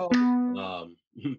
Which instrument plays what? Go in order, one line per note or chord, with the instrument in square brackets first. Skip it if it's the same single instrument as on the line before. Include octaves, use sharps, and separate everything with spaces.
[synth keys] B3